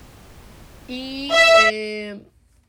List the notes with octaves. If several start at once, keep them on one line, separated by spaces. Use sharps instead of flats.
E5